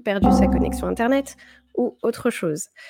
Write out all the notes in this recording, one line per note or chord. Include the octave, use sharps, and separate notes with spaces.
C2 B3 C4